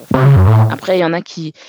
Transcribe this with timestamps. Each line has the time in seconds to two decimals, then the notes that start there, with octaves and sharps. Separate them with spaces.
0.14 C3
0.25 C#3
0.36 F#2
0.47 A2